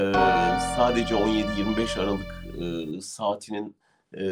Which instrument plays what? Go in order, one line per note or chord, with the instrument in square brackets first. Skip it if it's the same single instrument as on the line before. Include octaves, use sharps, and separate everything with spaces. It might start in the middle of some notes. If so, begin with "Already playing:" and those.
[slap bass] F1 C4 [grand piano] A#4 C#6 [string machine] D5 [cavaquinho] F#5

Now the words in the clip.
Sadece 17-25 Aralık saatinin